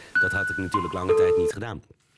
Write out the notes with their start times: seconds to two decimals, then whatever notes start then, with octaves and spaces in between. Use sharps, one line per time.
0.15 F#6
0.74 C6
1.09 A4